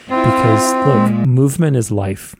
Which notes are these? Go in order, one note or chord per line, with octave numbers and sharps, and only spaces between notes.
C4 E4 F4
A#2 G#3